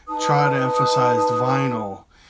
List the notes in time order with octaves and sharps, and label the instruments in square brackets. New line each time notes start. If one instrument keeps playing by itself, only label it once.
[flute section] D#4 B4 A5 D#6